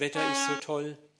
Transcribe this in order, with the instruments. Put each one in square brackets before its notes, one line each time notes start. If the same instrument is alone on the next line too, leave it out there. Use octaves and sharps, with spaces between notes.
[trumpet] C#4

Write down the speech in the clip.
Wetter ist so toll.